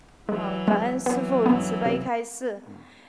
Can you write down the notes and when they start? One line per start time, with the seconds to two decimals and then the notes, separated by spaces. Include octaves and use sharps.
0.28 E3 F#3 G#3
0.68 G#3
1.06 E3 F#3 B3
1.46 B3
1.86 C3